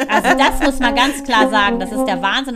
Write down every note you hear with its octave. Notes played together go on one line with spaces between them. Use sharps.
C4
C#4
C4
A#3
C4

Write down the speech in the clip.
Also das muss man ganz klar sagen. Das ist der Wahnsinn.